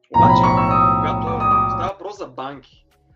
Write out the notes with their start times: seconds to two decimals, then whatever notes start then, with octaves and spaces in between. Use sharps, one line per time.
0.14 B1 A2 F3 A#5
0.29 B5
0.44 C#6
0.57 E6
0.71 D#6
1.27 D6
1.40 D#6
1.51 D6